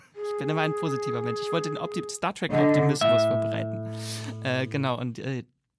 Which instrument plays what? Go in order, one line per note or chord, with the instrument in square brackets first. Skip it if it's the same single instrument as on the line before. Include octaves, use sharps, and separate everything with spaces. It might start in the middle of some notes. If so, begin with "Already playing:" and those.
[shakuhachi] G#4
[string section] D3 [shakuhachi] D#5
[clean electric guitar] A2 E5